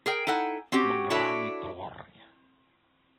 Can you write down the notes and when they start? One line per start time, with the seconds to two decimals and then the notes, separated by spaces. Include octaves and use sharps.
0.06 G#4 A#4 G5
0.27 D#4 E4 A4 F#5 G#5
0.72 C4 C#4 F#4 G4
1.10 D4 E4 F#4 A4 C#5 E5